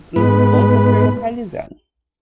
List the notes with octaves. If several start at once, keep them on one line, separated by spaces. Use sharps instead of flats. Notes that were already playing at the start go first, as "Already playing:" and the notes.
G#2 B3 B4